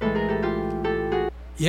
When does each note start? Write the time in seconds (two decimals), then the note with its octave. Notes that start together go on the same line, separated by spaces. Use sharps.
0.01 A2 E3 G#3 A4 B4
0.15 G#4 A#4
0.28 G4 A4
0.42 F4 G4
0.84 G4 A4
1.12 F#4 G#4